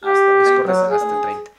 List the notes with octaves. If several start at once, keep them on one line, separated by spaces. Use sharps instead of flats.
G4
F#3
G#4